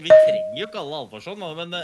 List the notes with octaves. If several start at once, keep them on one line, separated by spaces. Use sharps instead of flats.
D#5